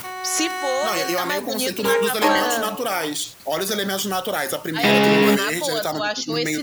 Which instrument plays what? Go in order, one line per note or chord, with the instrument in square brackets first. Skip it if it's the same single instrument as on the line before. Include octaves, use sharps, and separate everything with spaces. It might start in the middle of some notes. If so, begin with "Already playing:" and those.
[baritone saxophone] F#4
[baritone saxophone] G#3 [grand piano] A#4
[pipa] D3 D#4 A4 C#5
[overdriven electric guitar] C#3 G#3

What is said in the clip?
Se for, Não, ele eu tá amei mais o conceito bonito dos, dos elementos naturais. Olha os elementos naturais. A primeira Ai, tem um amigo, verde, boa, ele tá no, achou no meio esse